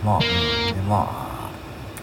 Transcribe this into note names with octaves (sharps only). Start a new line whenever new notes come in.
A#3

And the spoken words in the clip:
まあうん。でまあ